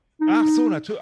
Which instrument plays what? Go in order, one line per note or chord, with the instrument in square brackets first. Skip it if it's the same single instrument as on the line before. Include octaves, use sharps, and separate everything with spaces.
[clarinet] D#4